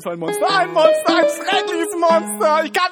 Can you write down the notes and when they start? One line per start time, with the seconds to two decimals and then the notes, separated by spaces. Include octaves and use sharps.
0.28 G#4
0.49 E3
0.85 D#5
1.08 E4
1.23 D5
1.52 G#4
2.10 G#3